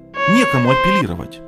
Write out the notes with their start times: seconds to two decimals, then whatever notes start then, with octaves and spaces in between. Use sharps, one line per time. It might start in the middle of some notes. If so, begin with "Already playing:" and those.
0.16 C#5
0.67 C5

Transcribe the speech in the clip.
Некому апеллировать,